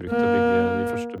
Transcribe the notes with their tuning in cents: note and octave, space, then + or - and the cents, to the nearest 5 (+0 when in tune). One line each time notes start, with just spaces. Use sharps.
A#3 +25